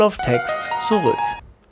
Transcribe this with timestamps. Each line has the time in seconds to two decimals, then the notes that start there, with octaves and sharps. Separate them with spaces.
0.19 F#5
0.34 F5
0.49 D#5
0.71 A#5
0.93 G#5
1.06 A#5
1.18 G#5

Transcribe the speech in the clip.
of Text zurück.